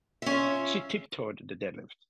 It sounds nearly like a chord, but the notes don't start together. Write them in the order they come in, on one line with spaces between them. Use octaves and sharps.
E5 C#4 F4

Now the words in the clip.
she tiptoed the deadlift.